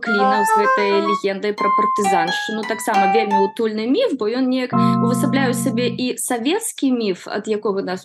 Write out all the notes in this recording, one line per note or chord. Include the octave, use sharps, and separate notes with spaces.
F5
C4
A5
A4
C5
B4
E4
C#6
C6
G4
G#5
B5
G4
A5
C3 F#3 A#3 F5 C6 E6